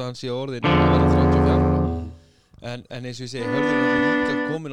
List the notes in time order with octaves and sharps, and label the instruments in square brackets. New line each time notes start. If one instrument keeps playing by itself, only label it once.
[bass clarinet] E2 [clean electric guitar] D3 F3
[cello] B3 D4